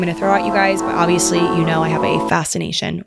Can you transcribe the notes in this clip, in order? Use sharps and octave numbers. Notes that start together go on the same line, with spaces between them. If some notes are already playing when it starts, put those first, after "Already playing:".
Already playing: A2 F#5
F3 A3 C4
A2 E5
F#3 A3 C4
A2
F#3 A3 C4
F#2
C#3 E3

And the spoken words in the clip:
going to throw at you guys, but obviously, you know, I have a fascination